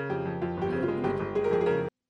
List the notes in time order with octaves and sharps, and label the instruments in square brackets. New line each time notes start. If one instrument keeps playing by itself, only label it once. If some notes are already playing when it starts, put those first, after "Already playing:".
Already playing: [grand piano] C#3 [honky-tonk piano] A#4
[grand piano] F2 [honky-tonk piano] G4
[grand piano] F2
[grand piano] F2 [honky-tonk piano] F4
[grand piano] G1 [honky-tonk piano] G4
[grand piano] C#3
[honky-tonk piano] F4
[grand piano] G#3
[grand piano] G1 [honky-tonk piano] G4
[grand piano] G1
[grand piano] G#3 [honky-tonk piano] G#4
[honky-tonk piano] A#4
[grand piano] F2 [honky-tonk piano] G#4
[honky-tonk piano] G#4
[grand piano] C#3 [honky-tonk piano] A#4